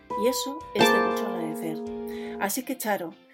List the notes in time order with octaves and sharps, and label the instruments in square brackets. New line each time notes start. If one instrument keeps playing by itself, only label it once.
[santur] B4
[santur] A#3 G#4 F5 [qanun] C5 A5 D6